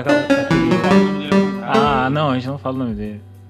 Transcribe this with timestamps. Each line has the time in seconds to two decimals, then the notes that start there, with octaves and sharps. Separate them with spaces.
0.09 D4
0.30 C#4
0.51 E3
0.71 F#3
0.84 F#3
0.91 G3
1.32 G3
1.74 A3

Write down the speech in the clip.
aquela A aquele... gente fala o nome dele ao contrário. Ah, não, a gente não fala o nome dele.